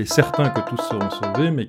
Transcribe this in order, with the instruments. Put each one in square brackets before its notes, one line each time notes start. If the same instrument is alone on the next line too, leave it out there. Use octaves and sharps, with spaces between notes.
[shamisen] E4
F4
E4
F4
E4
F4
E4
F4
E4
F4
E4
F4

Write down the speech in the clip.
est certain que tous seront sauvés, mais